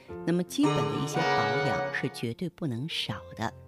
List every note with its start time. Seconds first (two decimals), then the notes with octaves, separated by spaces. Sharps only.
0.63 D3 G#4 A#5 D6
1.14 C#3 A#3 B3 F#5